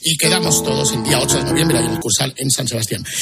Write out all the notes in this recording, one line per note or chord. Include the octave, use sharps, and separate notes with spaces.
A3
E2
A3
A3
C#2
C#2
E3
E3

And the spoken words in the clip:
Y quedamos todos el día 8 de noviembre ahí en el Cursal en San Sebastián.